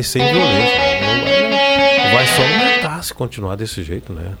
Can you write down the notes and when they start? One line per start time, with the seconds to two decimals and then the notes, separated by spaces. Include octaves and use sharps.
0.19 B3
0.33 B3
0.39 C#4
0.59 B3
0.78 C#4
1.03 C#4
1.27 C#4
1.52 C#4
1.79 C#4
1.98 B3
2.19 G#3
2.30 B3
2.38 A3
2.58 B3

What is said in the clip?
E sem violência. Não vai, né? vai só aumentar se continuar desse jeito, né?